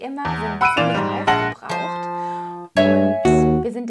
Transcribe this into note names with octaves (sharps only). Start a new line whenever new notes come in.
E2
F#5 B5 E6 F#6 D7 D#7
A#2 E3 F4 D5 E7 F7
G#2 G3
A#1 G#3 F#5 A5 A#6 F#7
F3 C5
G2 C#5 E5 G#5
D#2 F#4